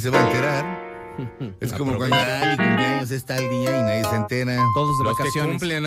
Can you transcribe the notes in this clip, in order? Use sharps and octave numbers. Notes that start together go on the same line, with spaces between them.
F#3 A#3 D#4 F4 A4 B4
C#2 D3 C5 F5 B5
D#5
D#4 G#4 G5
F#3 G#3 A#3 E4 G4
C4 D#4 G#4
C5
E4
G#3
C6